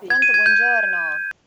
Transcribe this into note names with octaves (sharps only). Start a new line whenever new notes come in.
G#6
D#7
G#6
G6